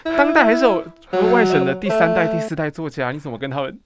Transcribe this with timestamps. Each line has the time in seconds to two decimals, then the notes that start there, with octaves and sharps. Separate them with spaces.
0.06 E4
1.13 F#3
1.90 A3